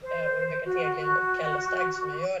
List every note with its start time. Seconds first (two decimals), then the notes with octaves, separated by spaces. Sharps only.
0.03 C5
0.64 F#4
0.98 F#4